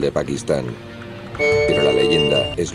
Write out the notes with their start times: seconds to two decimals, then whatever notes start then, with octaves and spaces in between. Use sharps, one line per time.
1.39 D3 C#7
1.72 D3 F7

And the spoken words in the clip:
de Pakistán. Pero la leyenda es